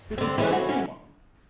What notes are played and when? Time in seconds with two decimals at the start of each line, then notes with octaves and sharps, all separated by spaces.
0.18 D3 C4
0.38 E3 G#3 C#4
0.52 F#4
0.69 C#4